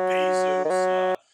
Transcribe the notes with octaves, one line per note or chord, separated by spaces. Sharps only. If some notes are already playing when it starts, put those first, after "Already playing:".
Already playing: F#3
D#3
F#3